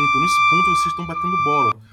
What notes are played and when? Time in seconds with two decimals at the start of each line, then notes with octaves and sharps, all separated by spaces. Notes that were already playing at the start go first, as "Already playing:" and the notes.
Already playing: D6
1.17 D6